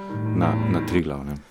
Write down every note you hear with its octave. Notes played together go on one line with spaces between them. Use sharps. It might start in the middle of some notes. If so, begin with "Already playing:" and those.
Already playing: G3
A2 D#3
D#3
E2
G3
D#3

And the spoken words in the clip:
na, na tri glavne.